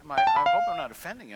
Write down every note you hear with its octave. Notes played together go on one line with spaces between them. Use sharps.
G5
A5
B5
F5